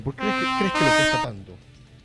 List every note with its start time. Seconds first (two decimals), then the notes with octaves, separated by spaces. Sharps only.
0.20 C4
0.75 D#4